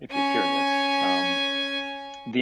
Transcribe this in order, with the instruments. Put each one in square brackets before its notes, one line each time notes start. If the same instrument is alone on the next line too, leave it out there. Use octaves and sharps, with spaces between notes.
[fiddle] C#4 G#5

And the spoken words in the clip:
if you're curious, um, the